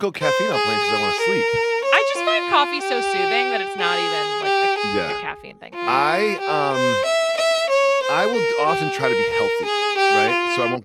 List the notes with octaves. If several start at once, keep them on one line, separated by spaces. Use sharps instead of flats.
C5
G#4
A#4
C#5
F4
G4
G#4
G4
G#4
F4
G4
C5
E5
E5
C#5
C5
A#4
G4
A#4
A#4
G#4
G4
F4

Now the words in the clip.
go caffeine on planes because I want to sleep. i just find coffee so soothing that it's not even like a, Yeah. a caffeine thing for me I um, I will often try to be healthy, right? So I won't